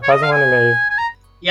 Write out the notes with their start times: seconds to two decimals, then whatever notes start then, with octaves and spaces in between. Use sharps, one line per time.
0.03 C#5
0.12 D#5
0.23 F5
0.32 G#5
0.90 G#5
0.98 A#5